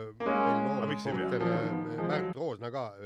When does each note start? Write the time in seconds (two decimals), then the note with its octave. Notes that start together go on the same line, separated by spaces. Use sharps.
0.20 A#3
0.26 G#3 C#4
1.12 F#3 C#4
1.40 F3
1.55 D#3
1.69 B3
1.98 F3 G#3
2.13 F#3